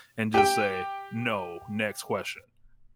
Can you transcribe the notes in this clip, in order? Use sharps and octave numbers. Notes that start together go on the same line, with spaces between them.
G4 G5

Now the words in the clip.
and just say, "No." Next question.